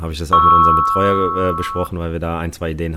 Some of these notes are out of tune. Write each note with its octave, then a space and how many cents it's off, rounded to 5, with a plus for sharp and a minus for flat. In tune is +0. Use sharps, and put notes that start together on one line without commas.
C#6 +0 E6 +0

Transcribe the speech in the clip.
habe ich das auch mit unserem Betreuer äh, besprochen, weil wir da ein, zwei Ideen